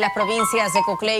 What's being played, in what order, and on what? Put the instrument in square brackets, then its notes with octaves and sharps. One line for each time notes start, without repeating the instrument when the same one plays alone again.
[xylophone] G5 [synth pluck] B5
[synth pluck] C6
[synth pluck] C#6 [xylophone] E6
[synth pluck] C6
[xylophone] A#5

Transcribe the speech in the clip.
las provincias de Coclé